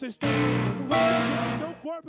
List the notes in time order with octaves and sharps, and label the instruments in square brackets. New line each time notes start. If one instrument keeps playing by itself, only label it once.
[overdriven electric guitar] B1 A3 [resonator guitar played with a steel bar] A2 A#3 D4
[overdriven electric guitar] B1 A#3 [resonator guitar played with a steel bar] E4 B4 [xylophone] E5 G5 C#6